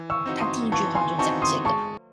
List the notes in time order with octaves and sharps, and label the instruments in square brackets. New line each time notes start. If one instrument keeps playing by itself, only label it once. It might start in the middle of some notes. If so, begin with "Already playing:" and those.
Already playing: [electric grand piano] E3
[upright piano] C#6 E6
[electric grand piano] C4 D#4 F#4
[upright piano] C6 D#6
[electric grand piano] E3 [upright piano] A5 C#6
[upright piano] G#5 C6
[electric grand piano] C4 D#4 F#4 [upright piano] A5 C#6
[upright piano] C6 D#6
[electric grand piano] G#3 [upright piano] A5 C#6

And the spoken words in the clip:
他第一句话就讲这个，